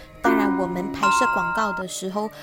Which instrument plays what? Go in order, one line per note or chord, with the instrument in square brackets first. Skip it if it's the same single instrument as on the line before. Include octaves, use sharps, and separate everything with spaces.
[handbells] C#4 F4 F#4
[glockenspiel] A#5 F6 [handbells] C6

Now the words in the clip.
当然，我们拍摄广告的时候